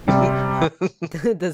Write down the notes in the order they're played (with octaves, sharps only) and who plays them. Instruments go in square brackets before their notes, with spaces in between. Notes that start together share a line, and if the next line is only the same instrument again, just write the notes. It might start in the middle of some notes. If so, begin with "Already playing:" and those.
[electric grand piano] C3 G3 C4